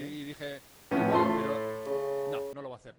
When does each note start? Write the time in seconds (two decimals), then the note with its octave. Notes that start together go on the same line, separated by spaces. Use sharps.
0.91 F2 A2 B3 C#4
1.12 F3 A3 C6
1.25 A2
1.86 C#3